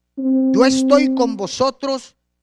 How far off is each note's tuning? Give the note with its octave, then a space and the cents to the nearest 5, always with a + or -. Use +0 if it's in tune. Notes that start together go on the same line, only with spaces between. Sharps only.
C4 +10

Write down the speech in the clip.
yo estoy con vosotros